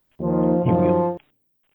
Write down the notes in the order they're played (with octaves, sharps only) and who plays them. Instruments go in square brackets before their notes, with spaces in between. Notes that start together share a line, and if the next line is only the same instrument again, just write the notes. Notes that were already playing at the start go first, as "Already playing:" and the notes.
[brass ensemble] D#2 D#3 F3
F#2 D#3 F3